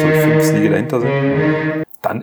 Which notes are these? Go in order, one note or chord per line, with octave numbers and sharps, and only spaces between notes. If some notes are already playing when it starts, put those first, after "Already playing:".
Already playing: D#3
C#3
D#3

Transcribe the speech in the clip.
glaube ich, fünf Siege dahinter sind, dann